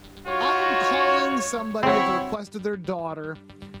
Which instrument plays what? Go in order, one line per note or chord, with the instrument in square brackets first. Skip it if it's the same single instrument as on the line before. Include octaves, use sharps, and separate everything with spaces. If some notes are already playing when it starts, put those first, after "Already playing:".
[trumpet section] D#4 F4 F#4 [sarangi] C#5
[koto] F#3 C4 [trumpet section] E4 C#5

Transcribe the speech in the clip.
I am calling somebody at the request of their daughter,